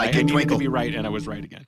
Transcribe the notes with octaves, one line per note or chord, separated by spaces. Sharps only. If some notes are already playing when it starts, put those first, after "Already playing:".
D#3 E3 D4 A4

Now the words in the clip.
I, I needed twinkle. to be right, and I was right again.